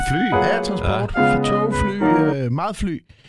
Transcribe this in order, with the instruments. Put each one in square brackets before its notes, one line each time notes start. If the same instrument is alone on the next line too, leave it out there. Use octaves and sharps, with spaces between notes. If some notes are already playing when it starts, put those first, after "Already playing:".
Already playing: [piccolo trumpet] F#5
[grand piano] F#3 A#3 F4 G#4 B4
[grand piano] C#3 G#3 B3 F4 G#4 [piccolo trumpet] F5
[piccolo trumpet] D#5
B4
[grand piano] D#3 F#3 A#3 D#4 [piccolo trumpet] A#4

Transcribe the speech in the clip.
Fly? Ja, transport. Ja. Tog, fly, øh, meget fly.